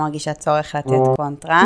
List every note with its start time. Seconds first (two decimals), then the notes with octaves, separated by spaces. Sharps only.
0.87 C3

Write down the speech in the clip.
מרגישה צורך לתת קונטרה.